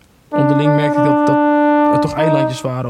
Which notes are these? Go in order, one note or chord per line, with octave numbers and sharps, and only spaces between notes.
D4
D4
D4
D#4